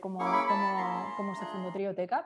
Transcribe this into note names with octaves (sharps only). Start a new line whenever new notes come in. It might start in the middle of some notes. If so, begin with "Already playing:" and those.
A#3 C#4 E4 G#4 C#6
D6
B5 C#6
A5 B5
A#3 C#4 E4 G#4 A#5 C6
A3 D4 F4 G#4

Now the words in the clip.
cómo, cómo, se fundó Trioteca,